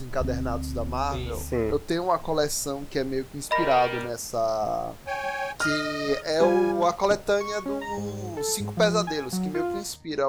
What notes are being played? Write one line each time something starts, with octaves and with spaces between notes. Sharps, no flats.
D2 C4
G3 A#4 D#5 B5 A#6
C#5 G5 G#5
D#5 F6
G3 G#5
C#6
C#4
A#5
G#2
A4
G#2
F3
G#5
F#3
F4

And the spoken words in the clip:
encadernados da Marvel? Sim. Eu tenho uma coleção que é meio que inspirado nessa. Que é o, a coletânea do Cinco Pesadelos, que meio que inspira